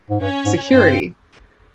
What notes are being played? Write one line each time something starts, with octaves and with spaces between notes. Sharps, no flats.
G#2
G2 C#4 C#5
G#2
G2 C4 C5